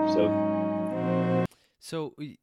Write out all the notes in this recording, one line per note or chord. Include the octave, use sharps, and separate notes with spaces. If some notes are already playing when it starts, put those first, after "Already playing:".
Already playing: G#2 F#3 C#4 D#4
A#2 F3 C4 F#4 C5